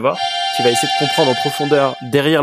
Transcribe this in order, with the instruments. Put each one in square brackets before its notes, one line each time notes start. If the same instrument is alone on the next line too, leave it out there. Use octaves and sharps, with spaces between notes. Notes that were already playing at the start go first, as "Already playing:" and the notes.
[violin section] F5 G5 A6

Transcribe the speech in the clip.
voir. Tu vas essayer de comprendre en profondeur derrière